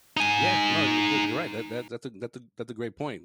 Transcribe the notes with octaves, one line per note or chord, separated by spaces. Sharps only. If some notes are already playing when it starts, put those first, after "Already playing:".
D#4 G#5